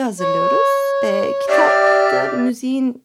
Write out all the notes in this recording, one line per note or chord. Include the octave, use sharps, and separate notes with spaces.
C#5
G4 D5 E5 F6